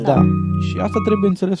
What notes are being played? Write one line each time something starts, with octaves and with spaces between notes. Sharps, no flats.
F#2 D#3 F#3 D#6
D#6
C#6
D#6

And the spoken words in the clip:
da. Da. Da. Și asta trebuie înțeles